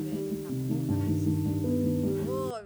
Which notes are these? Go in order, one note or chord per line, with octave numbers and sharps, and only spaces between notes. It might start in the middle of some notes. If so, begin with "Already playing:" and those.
Already playing: D#3 G3
G3
G3
C3
D#3
G2
D#3
D#3
G2
B3
D#3
G3
G3